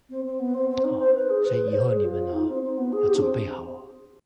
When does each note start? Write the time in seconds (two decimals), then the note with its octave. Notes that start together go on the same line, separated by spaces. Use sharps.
0.10 C4
0.25 C4
0.39 B3
0.54 C4
0.69 C4
0.84 D#4
0.99 C5
1.14 B4
1.29 G#4
1.44 B4
1.67 D5
1.73 C5
1.89 G#4
2.04 F4
2.33 D#4
2.48 C4
2.63 C4
2.77 B3
2.92 G#4
3.08 G4
3.15 D4
3.22 C4